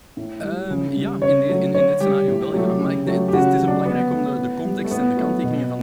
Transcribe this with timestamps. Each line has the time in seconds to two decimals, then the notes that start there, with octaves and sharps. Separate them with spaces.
0.17 A2
0.44 G3
0.70 C#3
0.96 G3
1.22 C#3 C#5
1.49 F#3 A3
1.74 D3 C#5
2.01 G3 G4
2.28 A2
2.54 F#3 A3
2.80 C#3
3.07 F#3 A3
3.28 G4
3.33 C#3 F#4
3.59 F#3 A3
3.68 D4
3.85 D3 B3
4.12 A3
4.38 A2
4.64 G3
4.84 A3
4.91 A2 B3
5.17 F#3 A3
5.43 B2